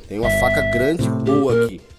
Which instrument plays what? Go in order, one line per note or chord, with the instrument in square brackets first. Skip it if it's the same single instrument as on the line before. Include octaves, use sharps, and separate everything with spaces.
[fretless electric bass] G1 [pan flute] E5
[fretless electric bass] A2 C3
[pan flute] G4
[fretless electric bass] A#2 [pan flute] A#4